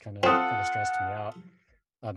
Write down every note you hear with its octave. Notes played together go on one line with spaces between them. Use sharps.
C4 F4 A4 F#5 D#6